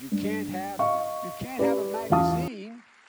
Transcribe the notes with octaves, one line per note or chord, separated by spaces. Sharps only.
G2
D#5 F5 C#6
C#4 G4 B4 D5
E2 C#4 F4 F5 A5 D#6